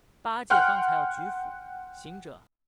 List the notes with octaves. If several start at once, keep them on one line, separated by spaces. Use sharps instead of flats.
F#5 G5 C6 F6 F#6